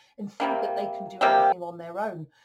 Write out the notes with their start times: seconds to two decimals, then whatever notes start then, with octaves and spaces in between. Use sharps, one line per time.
0.40 C3 G3 A#3
1.21 C3 G3 A#3 G4